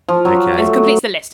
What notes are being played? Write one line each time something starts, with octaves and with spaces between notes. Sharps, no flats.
F3
F#3
A3